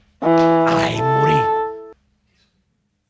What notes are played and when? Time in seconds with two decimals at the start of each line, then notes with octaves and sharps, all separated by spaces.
0.24 E3
0.97 A4